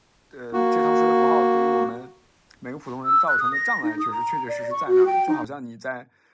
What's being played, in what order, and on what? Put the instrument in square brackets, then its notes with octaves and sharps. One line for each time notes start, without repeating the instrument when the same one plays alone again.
[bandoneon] A#3 F#4
[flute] E6
F#6
D#6
A#6
D#4
D#6
A#5
D5
C#6
F#4
G5
D#4